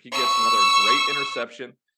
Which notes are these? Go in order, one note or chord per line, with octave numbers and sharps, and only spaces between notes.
C#6 E6